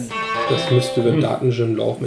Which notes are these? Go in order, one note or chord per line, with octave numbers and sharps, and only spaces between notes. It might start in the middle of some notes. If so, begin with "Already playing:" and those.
A3
A3
A2
C4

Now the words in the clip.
Händen. das müsste über Datengym laufen.